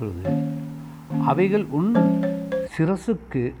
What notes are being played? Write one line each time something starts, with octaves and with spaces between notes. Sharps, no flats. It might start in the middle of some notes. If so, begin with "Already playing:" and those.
D#3 A#3 C#4 C#5
D#3 A#3 C#4
F3 G#3 C#4 C5
C#5
C5